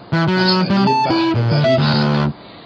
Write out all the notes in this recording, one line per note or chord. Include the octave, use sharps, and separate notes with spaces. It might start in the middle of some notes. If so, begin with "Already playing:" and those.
E3
F#3
G3
A5
E4
A#2
D3
E5
D2
D2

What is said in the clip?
مسئله بهرهوری است.